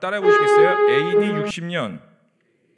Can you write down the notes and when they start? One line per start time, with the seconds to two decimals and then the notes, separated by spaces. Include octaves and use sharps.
0.22 G#4
0.55 G#4
1.16 G#3